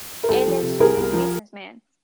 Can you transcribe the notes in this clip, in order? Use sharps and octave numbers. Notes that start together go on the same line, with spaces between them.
A#4
C2 G4 A4
F3
C3
C2 G#4 A#4
C2
F3